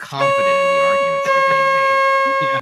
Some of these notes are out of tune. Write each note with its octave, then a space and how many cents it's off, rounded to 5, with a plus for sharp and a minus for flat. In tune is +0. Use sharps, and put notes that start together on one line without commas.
C#5 +0
C#5 -40